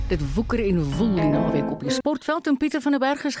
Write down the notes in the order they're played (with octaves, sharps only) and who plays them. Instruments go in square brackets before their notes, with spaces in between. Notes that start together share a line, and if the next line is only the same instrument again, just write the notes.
[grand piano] A#1 F#7
[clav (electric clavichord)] E3 G#3
[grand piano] A3 C4 E4
B3 C4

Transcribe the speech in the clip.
Dit woeker en woel die naweek op die sportveld en Pieter van der Berg is